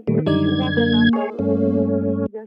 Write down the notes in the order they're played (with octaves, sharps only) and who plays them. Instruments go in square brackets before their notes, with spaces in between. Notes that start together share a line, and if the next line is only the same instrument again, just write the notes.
[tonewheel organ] A#2 G3 A3 [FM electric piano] D#3
[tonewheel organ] F#2 D3 G#6 [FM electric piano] G3 D#4 D5
[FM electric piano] A#3
[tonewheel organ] G#4 C#5
G2 A3 C#4